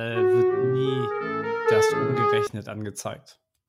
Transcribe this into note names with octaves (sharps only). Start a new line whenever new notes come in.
F#4
A2 E3 A3 C#4 G4
G#4
A#4
A2 E3 A3 C#4 A4
A#4
A4
A2 E3 A3 C#4 G#4
G#4